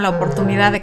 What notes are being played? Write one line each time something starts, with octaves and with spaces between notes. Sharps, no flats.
F3
D#3
C#3
C3
A#2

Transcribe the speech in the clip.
la oportunidad de